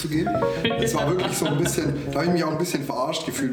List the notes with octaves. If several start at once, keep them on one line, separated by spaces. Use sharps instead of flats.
C#2
F5
C3 E5
A#4 C#5
E3
C#5 F5
C#2
C#2
C3
E3
C#2
C#2
C#3
F3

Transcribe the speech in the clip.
zu gehen. Es war wirklich so ein bisschen, da habe ich mich auch ein bisschen verarscht gefühlt,